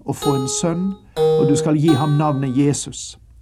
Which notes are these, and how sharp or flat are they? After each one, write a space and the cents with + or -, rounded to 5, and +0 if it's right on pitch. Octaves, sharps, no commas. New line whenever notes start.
G#4 +15
D#3 +20
G4 -40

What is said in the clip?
og få en sønn, og du skal gi ham navnet Jesus.